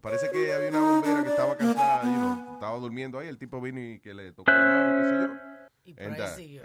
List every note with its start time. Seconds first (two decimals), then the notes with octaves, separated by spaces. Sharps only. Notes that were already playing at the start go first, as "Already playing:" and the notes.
0.07 C#5
0.33 F#4
0.47 C#5
0.71 D#4
1.04 D4
1.25 D5
1.59 A#3
1.77 G#5
2.02 B3
4.48 C#4 C5 E5 F#6